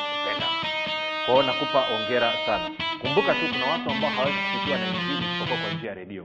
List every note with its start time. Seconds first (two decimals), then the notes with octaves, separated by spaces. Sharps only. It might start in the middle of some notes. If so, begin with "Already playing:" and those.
Already playing: D4
0.40 E4
0.64 D#4
0.87 D#4
1.35 D#4
2.80 E4
3.05 D4
3.17 C#4
3.29 B3
3.53 B3
3.89 A3
4.01 A3
4.13 G#3
4.25 G3
4.66 G3
4.74 F#3
4.93 F#3
4.98 F3
5.21 F3
5.46 E3